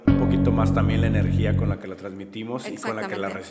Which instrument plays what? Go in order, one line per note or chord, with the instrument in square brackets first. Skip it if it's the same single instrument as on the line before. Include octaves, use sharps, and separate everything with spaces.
[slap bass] F#1 G2 C#4